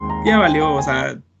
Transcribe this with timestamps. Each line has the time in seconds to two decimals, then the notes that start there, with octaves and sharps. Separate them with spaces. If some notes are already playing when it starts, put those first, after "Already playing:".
Already playing: D#2 D#3 G#3 C4 C6
0.10 A#5
0.27 G#5
0.43 G5
0.61 G5
0.78 G#5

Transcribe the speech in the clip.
ya valió, o sea,